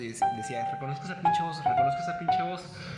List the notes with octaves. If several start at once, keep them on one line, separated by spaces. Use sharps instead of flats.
G5
G#5
F#5
F5
F#5